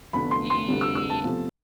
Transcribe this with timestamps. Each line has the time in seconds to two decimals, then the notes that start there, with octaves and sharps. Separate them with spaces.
0.13 F1 E2 D3 A3 B5
0.31 C6
0.50 C6
0.68 F1 F2 D3 G3
0.81 E6
0.95 E6
1.10 A5
1.23 E2 C3 F3 A3